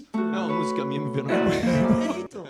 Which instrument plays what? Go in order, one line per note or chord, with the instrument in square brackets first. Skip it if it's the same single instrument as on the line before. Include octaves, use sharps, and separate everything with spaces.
[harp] A3 F#4
B4 C#5
[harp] D#3 [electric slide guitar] E4 F#4 D5
[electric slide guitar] A#3 C5
[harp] F#2 D5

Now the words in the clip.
Perfeito. É uma música minha me veio na cabeça. Perfeito.